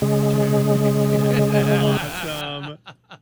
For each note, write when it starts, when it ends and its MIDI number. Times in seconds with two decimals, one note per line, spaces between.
0.02 1.97 49
0.02 1.97 56